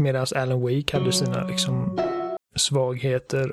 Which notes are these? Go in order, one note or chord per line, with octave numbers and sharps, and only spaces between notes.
F#3
F4 F#4 E5